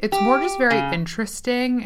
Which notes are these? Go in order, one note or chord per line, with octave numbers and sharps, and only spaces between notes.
G4
C#3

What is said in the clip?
It's more just very interesting.